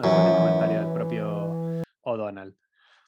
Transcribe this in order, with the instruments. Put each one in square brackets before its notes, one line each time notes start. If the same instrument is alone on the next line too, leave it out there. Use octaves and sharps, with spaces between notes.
[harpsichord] F#2 [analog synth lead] E3
[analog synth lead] F3
E3